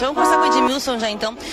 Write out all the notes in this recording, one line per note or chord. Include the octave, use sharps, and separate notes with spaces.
B3 D#4 F#4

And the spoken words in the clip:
Vamos conversar com o Edmilson já então,